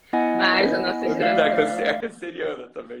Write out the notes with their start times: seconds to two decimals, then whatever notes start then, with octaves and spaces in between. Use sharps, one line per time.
0.13 B3 E4 D#5 F#5 G#5
1.22 A3 D5 E5 F5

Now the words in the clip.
Mas a nossa é, geração... É canceriana também.